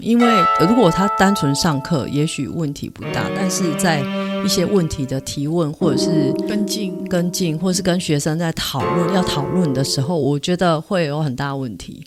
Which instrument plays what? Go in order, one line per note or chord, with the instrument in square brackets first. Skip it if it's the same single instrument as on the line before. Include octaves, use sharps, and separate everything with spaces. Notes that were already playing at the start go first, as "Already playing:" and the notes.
[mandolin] A4 C#5 E5 F#5
[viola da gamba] D#3 F#3
G3
[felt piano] F#3 G3 D#4 E4
[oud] F3 F#3 A3